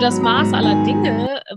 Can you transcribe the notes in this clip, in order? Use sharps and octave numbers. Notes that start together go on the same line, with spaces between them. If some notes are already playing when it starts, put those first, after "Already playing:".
Already playing: G#2 D#3 F#3 B3 B5
F#3
A#5
G#2
D#3 G#5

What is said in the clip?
das Maß aller Dinge?